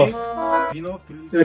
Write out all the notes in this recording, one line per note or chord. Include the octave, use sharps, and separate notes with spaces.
A#3
C#4 E4
B4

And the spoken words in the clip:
ремейк, спин-оф или...